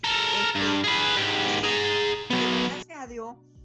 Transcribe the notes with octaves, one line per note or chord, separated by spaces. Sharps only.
A4 A#4
G2
G#4 B4
G#2 G4
G#4 A#5
F#3 B3